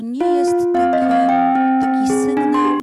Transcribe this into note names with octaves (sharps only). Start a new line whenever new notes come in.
F4 F5
F4
C4 F5
D#5
C4
F5
C4 G5
C4
C4
G#4
D4 G#5
C6
G4